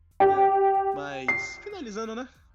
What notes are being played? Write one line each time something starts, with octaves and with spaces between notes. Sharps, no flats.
G4
C7